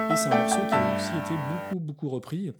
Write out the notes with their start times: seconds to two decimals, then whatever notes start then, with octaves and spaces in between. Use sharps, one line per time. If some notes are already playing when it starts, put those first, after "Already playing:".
Already playing: A3 E5
0.10 E5
0.31 A3 D5 G5
0.51 D5 G5
0.72 G2 E5 A5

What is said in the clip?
Et c'est un morceau qui a aussi été beaucoup, beaucoup repris.